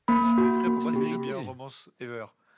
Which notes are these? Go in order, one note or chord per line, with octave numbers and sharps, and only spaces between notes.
A#3 B5
F#4
A#3
G4